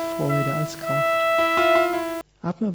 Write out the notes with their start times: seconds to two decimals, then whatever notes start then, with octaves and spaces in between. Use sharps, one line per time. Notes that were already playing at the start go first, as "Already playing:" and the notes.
Already playing: E4
0.29 E5
0.83 E5
1.38 E4
1.57 F4
1.75 F4
1.93 E4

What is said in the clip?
Freude, als Kraft. Atme